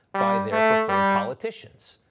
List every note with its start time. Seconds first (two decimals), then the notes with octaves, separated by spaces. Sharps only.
0.14 G3
0.52 A3
0.89 G3